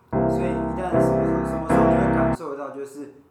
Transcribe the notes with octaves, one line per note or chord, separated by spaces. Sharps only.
C2 C3 E3 A#3
C2 C3 E3 A#3
C2 C3 E3 A#3